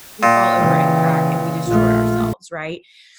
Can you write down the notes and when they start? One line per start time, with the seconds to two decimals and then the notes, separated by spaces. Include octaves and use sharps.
0.23 A#2 G5
0.58 C#3 E3
1.66 A#1 A3 F4